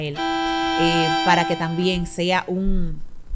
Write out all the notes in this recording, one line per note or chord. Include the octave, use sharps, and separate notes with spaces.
E4 G5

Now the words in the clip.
él, eh, para que también sea un,